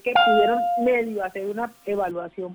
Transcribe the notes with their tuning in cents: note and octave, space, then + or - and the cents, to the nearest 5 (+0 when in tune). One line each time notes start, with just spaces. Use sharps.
F5 +10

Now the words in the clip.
qué, pudieron medio hacer una evaluación